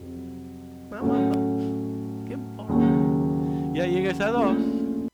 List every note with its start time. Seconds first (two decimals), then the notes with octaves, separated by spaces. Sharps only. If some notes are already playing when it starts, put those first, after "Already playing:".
Already playing: F2 C3 F#3
1.01 A2 F#3 A3 C#4 F#4
2.68 D#2 C#3 F#3 A#3
4.35 A#1 A#2 A3 C#4 F4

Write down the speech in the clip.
Nada más dos. ¿Qué importa? Ya llegas a dos